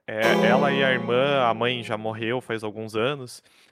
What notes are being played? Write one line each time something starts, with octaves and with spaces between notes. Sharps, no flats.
F3 G#3 C#4 G4 B4 C#5